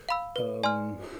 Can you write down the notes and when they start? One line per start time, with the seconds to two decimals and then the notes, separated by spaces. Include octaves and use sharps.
0.09 F5 B5 E6
0.36 B4
0.63 D5 G#5 C6 F6